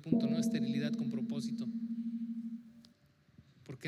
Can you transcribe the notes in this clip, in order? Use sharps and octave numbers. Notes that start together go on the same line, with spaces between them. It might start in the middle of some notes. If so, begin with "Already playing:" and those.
F#3 A3 A#3